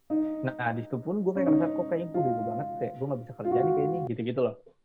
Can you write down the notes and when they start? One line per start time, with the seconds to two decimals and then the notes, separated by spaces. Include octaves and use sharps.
0.10 D#4
1.35 C#4
1.46 D#4
2.14 F4
3.45 F4
3.51 F#4